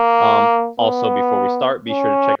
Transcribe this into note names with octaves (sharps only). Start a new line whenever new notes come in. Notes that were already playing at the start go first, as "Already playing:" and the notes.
Already playing: A#3
B3
C#4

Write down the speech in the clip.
Um, also, before we start, be sure to check